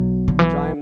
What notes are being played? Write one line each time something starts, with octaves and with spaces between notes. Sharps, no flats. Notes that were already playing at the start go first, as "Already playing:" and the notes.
Already playing: B1 B2 F#3
D3
E3